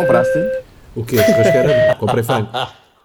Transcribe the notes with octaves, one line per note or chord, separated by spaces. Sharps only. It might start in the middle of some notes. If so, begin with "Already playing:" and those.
Already playing: C5
E5
D#5